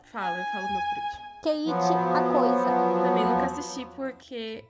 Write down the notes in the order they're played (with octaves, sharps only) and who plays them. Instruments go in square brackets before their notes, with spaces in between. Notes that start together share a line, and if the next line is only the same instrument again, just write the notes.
[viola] G#5
[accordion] F3 F#3 B3